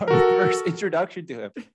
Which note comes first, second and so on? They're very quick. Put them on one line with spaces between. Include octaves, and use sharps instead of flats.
A#4 F#4 A4